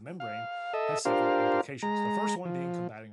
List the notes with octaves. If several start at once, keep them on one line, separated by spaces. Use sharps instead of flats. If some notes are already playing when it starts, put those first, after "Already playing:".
F5
A4 D#5 E5
D4 F4 G4 A#4 C5 F5
G#3 A#5
F3